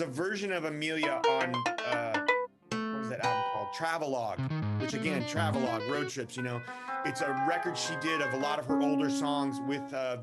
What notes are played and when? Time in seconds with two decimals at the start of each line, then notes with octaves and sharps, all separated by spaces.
1.03 E4
1.24 A#4
1.41 F3
1.54 C6
1.66 F4
1.78 A3
1.92 D4
2.14 D4
2.28 B4
2.72 A3
3.23 B4 G5 A#5
4.38 C3
4.50 D#3
4.62 G#2
4.80 D#4
4.93 A3
5.06 F#3
5.20 D4
5.36 G#2
5.54 A#3
5.66 E4
5.80 B4
5.94 F#4
6.38 B4
6.67 B3
6.88 C4
7.04 G5
7.20 G4
7.37 G4
7.50 G#4
7.66 B2
7.85 C5
8.07 C#5
8.22 C5
8.40 G#3
8.69 C#4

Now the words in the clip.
a version of Amelia on uh, what is that album called? Travelogue, which again, Travelogue, road trips. You know, it's a record she did of a lot of her older songs with uh,